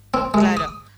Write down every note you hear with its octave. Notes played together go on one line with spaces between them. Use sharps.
C4
G#3
D#6